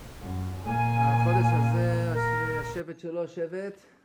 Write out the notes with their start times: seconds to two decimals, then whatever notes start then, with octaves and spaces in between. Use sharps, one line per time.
0.20 F#2
0.65 A#2 A#3 G#5
2.11 A#4